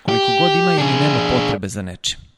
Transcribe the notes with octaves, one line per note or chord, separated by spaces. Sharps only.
G4
D4 G#4